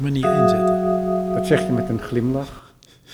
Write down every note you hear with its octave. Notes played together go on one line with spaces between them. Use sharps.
F#3 F#4 G#4 E5 F5 D#6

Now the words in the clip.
manier inzetten. Dat zeg je met een glimlach.